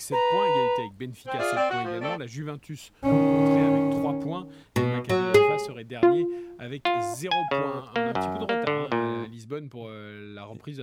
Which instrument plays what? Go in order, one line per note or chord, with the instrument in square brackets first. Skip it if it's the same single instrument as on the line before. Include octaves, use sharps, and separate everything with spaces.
[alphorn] B4 [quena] A#5
[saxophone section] C4
F4 G#4 D5 E5 F5
C4 D5
F#4
F3
A3 C4 A4 D5
[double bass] D#3 C#4
[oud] B2
F#3
G#4
[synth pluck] F4
[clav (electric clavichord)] F4
G#5
C#3
A#3
F#2
A#3
D3
A#2